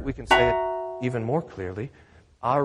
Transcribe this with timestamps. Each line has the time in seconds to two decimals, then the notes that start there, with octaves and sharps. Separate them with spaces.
0.31 F#4 E5 A#5